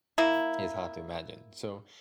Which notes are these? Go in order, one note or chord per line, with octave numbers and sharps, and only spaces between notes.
A#3 E4